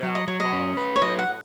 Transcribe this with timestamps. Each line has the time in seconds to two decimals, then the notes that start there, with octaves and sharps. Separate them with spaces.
0.03 F#3
0.15 D#5
0.28 F#3 C#5
0.40 D#5
0.53 C#4
0.77 B4
0.96 C#5
1.02 F#3 D#5
1.19 F#5